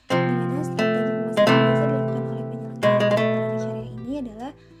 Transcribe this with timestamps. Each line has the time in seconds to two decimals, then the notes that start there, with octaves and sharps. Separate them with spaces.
0.10 C3 F3 C4
0.79 A3
1.37 G#3
1.47 C3 E3 A3
2.83 B2 G#3
3.00 G#3
3.11 G#3
3.17 A3